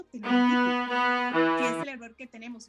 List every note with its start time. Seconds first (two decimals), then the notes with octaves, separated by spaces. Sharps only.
0.25 B3
0.91 B3
1.34 E3